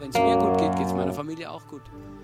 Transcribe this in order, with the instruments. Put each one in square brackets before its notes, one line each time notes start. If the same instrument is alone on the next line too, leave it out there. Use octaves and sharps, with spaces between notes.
[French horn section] F#2 [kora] A#3